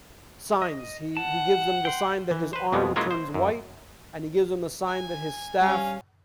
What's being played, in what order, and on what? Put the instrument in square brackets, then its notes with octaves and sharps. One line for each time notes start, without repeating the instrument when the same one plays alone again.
[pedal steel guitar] D#5
[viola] F#5 [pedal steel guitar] A5
[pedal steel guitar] G5 C6
[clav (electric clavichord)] E3
B4 C5
F2 B2 G#3 B3
F#3 G#3 A#3 C#4 E4 F4
C5
F#2
[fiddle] G#5
[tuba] G3 [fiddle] C#4 F5 [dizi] G#5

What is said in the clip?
signs. He he gives them the sign that his arm turns white, and he gives them the sign that his staff